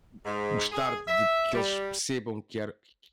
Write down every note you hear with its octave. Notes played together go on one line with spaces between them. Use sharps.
G#2
G#4
E5
G3